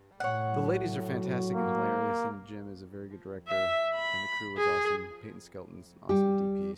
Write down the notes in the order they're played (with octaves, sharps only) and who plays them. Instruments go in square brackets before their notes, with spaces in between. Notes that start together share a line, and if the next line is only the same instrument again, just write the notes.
[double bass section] A2 [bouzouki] C#5 F#5
[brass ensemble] F#3 F#4
[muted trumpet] A#3
[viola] E5
B5
G#4
[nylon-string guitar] G3 G4